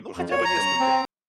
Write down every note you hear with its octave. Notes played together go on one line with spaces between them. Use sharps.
F2
C#5
A#5
C4